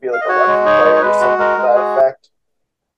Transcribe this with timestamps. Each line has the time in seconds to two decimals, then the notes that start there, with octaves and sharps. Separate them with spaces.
0.13 F5
0.21 D#5
0.28 F#4 C#5
0.48 G#3
0.65 D#4 C#5
0.84 G#3
0.95 C#5
1.02 G#3 B4
1.21 F#4
1.38 G#3 A#4
1.58 G#3
1.75 F#4 G#4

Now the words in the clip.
be like a rugby player or something to that effect.